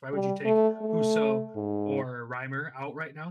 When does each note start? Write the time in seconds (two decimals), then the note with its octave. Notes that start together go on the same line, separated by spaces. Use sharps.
0.13 G3
0.45 A3
0.82 A3
1.56 G#2